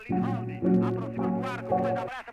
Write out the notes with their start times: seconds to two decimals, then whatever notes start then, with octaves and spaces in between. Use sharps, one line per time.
0.09 A#2 F#3 C#4 F#4
0.62 A#2 F#3 C#4 F#4
1.17 A#2 F#3 C#4 F#4
1.70 A#2 F#3 C#4 F#4